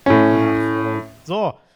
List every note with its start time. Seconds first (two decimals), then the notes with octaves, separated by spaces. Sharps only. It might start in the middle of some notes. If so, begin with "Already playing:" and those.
0.06 A2 C#4